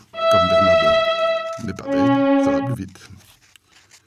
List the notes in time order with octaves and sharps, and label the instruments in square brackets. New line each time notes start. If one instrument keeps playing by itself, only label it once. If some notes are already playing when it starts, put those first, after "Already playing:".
[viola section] E5
C#4